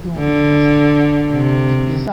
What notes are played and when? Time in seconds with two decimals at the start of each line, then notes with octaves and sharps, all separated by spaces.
0.18 D3
1.32 C3